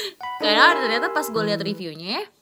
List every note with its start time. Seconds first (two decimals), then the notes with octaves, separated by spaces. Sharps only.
0.21 F#5 B5
0.41 D4 D#4 A4 D#5
0.69 G4 A#4 G#5 B5 C6 E6
1.36 E3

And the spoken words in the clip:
karena ternyata pas gue lihat reviewnya